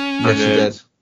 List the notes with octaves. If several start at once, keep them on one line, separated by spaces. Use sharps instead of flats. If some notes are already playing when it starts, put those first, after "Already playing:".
Already playing: C#4